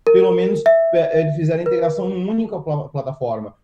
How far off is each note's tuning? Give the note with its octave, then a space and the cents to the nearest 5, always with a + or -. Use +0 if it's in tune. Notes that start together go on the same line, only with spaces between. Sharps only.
A#4 -25
E5 +0
A#4 +45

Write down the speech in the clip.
Pelo menos é, fizeram a integração numa única pl plataforma.